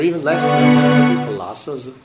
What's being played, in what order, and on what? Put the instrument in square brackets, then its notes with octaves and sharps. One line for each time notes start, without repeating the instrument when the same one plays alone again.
[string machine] D3 B3 F#5 C#6